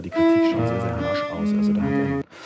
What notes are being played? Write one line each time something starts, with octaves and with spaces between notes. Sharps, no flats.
E4
A#2
D4
G#3
C#3